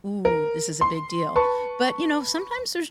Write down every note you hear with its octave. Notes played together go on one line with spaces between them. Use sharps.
A#4
C6
B4 A5 C#6